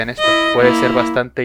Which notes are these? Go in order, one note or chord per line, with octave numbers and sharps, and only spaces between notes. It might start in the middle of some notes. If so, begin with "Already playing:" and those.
E4 D#5
A#3 E4